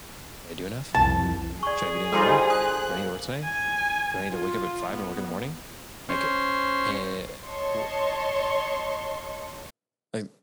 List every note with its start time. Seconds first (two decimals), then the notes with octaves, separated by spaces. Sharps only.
0.95 C2 F2 A5
1.63 G#4 D5 C#6
2.12 D3 G3 D#4 F4 A4 C5
2.50 F4 D#6 F#6
2.88 A#3
3.44 G#5
4.31 F4
4.92 B3
6.09 C#4 C5
7.45 C#5 D#5 A5 C6 C#6